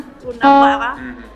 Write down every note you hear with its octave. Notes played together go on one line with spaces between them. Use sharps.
C#4